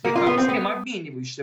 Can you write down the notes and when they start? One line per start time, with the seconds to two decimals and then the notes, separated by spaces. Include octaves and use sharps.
0.05 A#3
0.15 F4
0.26 B3
0.37 C4
0.48 B3